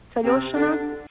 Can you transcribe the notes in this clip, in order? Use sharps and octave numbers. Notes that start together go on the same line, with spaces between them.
C3 C4
D3 D4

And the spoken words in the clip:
ceļošanā,